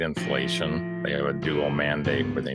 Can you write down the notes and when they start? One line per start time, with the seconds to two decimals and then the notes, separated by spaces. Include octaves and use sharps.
0.16 A2 F3
1.42 F#1 D3
2.04 C#2 G2 A#3 B3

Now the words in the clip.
inflation. They have a dual mandate where they